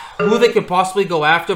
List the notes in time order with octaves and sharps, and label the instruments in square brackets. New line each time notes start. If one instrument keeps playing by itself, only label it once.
[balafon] F3 G#4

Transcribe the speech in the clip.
who they could possibly go after.